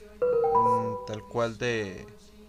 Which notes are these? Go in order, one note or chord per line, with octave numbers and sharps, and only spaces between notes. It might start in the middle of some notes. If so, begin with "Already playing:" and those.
B4
A#4
G5
B5
B4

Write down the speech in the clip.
mm, tal cual de,